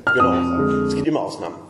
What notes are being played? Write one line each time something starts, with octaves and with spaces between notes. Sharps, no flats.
F6
F2 D#6
D3 G#3